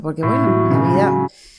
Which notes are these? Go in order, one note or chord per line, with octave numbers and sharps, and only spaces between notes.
A2
F#3
C#3
F#3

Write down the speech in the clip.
porque bueno, la vida